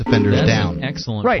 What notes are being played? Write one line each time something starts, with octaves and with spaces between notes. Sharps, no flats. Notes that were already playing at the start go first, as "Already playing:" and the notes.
B3 C#4 D#4 G4 G#4
D#3 E3 F#3 C#4 A4 C5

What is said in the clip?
offenders That's down. an excellent right.